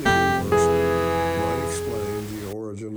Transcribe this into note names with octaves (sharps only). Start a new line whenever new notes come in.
F2 C3 A3 G4
E3 G#4